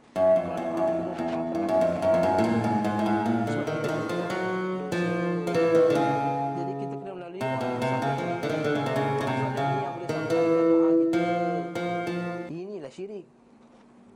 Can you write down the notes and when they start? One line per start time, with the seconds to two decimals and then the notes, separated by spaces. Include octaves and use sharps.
0.16 F#2
0.36 F2
0.57 E2
0.77 F#2
0.87 F2
1.19 E2
1.55 G2
1.69 F#2
1.81 F2
2.02 F#2
2.14 F2
2.23 F#2
2.38 A2
2.44 A#2
2.64 G#2
2.84 G#2
2.99 A2
3.06 G#2
3.26 A#2
3.47 D3
3.67 D#3
3.84 D3
3.89 D#3
4.09 F3
4.30 F#3
4.92 F3
5.47 F3
5.54 E3
5.75 D#3
5.90 D3
5.95 C#3
7.41 C3
7.61 B2
7.82 C3
8.02 C#3
8.18 F3
8.43 D3
8.49 D#3
8.64 D3
8.75 C#3
8.86 C3
8.96 C#3
9.21 C#3
9.27 C3
9.57 C#3
10.09 D#3
10.30 E3
11.13 F3
11.75 F3
12.07 F3